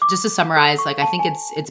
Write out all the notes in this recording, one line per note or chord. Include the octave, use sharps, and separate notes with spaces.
D6
A4
C#6
A5
G#5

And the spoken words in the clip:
just to summarize, like I think it's it's